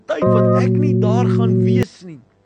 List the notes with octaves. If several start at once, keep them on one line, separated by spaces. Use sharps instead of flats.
A#2 F#3 C5 D#5